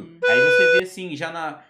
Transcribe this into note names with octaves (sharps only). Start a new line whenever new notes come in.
B4